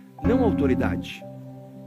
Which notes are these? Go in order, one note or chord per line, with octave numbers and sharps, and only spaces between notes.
E1 F2 C4 C#4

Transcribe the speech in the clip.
não autoridade.